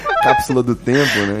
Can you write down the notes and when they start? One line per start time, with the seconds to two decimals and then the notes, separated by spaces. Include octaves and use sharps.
0.05 D5
0.11 G5
0.16 E5
0.21 G#5